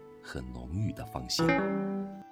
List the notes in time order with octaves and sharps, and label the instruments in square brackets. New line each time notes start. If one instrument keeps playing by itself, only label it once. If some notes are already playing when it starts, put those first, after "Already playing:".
[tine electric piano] E3
C#4
G3